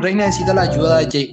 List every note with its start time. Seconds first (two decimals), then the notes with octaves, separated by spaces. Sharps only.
0.18 G#5
0.26 B1 A5
0.42 B1 G#5
0.58 C2 C5
0.68 D5
0.74 C3
0.79 C5
0.89 B2 D5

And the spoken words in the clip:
Reigns necesita la ayuda de Jay